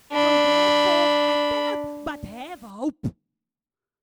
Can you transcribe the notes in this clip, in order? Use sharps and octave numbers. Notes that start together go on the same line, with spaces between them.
D4 B5